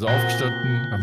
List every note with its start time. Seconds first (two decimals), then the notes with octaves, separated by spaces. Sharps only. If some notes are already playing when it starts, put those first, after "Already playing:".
0.07 A#2 C4 F#4 F#6 A#6 G7